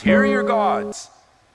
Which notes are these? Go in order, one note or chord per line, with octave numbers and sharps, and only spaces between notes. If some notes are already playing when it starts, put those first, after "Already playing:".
G#3 C#5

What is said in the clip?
Here are your gods.